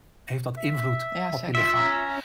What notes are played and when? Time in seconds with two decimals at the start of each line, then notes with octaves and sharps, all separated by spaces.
0.57 E5
1.55 F4 E5
1.78 C#4 A#5